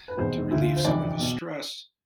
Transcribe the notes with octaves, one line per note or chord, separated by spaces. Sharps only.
B4
F1 E2 B2 C5
D2 D3 E4
F4
C5
F1 F2 E3 D5
B2